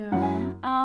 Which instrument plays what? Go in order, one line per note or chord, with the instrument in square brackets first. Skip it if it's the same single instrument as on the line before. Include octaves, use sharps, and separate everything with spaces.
[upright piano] F#2 F#3 E4 F#5
G#5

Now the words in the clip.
Ja.